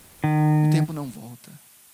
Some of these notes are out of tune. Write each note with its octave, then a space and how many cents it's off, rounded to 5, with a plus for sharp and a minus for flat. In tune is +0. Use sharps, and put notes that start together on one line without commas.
D#3 -35